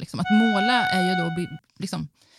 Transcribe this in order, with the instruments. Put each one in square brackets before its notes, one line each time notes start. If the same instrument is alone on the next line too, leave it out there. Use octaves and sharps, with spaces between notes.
[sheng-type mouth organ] F#5